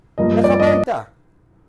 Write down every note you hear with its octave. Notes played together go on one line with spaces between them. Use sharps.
G2 F3 A#3 D#5
D5
D#5